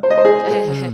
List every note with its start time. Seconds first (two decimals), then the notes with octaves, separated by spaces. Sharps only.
0.03 C5
0.10 D#5
0.18 C5
0.25 G#4